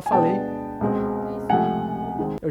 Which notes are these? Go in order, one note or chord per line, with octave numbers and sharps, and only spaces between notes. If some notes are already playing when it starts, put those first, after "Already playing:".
G#5
B2 G#3 B3 D4 G5 A5
C#2 B2 G#3 C4
C#2 C3 F3 A3 F#5 G#5
D#3 G#3 C4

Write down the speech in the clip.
falei. É isso aí. Eu